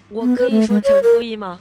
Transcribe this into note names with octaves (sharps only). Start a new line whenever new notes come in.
B3
B4
A3
G#3
C#5
A#4